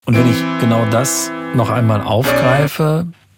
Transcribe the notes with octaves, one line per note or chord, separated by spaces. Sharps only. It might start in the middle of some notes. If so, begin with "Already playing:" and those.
E3 C4 D7
B1 C#4 G#4 D5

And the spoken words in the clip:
Und wenn ich genau das noch einmal aufgreife,